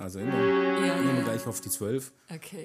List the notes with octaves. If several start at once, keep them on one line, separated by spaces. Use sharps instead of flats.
F#3 C#4 G4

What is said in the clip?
also immer, Ja, immer ja, gleich auf die zwölf. Okay.